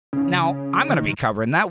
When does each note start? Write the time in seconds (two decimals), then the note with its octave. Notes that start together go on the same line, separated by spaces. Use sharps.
0.13 C#3
0.88 D#3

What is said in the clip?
Now, I'm going to be covering that.